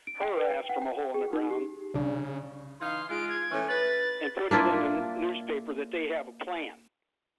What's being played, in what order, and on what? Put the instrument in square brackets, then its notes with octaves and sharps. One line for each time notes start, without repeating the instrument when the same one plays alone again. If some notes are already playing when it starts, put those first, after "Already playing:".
[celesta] D7
G5
B4
G5
F#5
G5
G#4
D#4
G4
[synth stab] C2 D4 [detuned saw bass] C#3
[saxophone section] E3 D#4 F5 [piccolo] C6
[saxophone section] G#3 F4 [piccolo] D7
[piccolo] G#6
[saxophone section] A2 E3 C#4
[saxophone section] B4 [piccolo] A6
[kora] A#3 D4 E4 F4